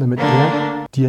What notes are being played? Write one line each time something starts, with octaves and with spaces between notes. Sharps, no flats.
D3 A3 A#3 D4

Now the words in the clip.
damit er dir